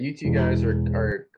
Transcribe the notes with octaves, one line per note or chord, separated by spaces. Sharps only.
E1 E2 E3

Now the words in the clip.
you two guys are are